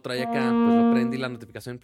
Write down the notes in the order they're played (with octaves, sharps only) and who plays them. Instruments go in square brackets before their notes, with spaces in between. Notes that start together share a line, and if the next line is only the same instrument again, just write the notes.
[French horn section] A#3